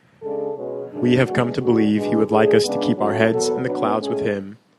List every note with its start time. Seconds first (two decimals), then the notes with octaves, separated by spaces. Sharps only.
0.22 C#3 G#3 D4 A4
0.57 B2 G#3 C#4
0.91 F#2 C#3 G#3 D4
1.25 F#2 E3 G#3 B3 D4 F#4
1.60 E2 D3 G#3 D4 F#4
1.94 B2 G#3 D4
2.28 D2 D3 A3 D4 G#4
2.63 C#3 G#3 B3 D4
2.97 A2 F#3 C#4
3.31 E2 B2 F#3 B3 A4
3.66 B2 F#3 B3 D4
4.00 A2 G#3 C#4 G#4